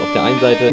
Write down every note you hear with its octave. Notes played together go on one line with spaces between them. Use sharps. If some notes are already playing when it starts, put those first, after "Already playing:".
Already playing: D4
D#4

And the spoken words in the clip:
auf der einen Seite